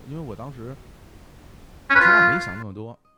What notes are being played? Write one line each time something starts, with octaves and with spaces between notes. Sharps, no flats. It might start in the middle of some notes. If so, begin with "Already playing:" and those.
C#4
B4
F4